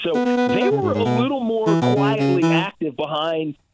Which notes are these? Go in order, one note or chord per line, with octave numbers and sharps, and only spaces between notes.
B3
B3
B3
B3
B3
C#3
G#2
G#2
B2
E3
B2
C#3
C#3
E3